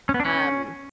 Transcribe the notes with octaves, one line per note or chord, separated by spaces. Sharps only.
C#4
B3
D4
C#4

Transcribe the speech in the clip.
um,